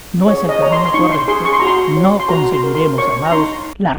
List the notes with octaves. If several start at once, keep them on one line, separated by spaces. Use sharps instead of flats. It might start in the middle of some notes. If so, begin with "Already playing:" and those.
G#4 C#5
D#5
C#5 A#5
C6
C6
D#4 C#6
C6
G#4 C6
C#6
C6
F#4 A#5
C6
C#5
C6
F#4 A#5
C6
A#4
C6
C#5 C#6
A#5
D#4 C6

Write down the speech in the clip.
no es el camino correcto, no conseguiremos, amados, las